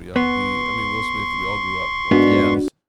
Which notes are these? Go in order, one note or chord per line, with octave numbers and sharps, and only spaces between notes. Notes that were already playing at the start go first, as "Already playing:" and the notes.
B3 C6 C#6
G#2 A#3 B3 D4 F#4